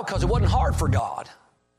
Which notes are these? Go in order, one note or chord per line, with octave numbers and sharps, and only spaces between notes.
G#1 C3
G1 C#2 F#2
C#2
E1
G2